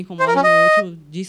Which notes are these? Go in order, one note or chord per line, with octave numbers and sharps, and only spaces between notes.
C5
A#4
C#4
D#5